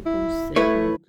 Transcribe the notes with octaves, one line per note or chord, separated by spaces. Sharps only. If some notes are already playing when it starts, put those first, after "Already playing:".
E4
A3 E4 B4 C#5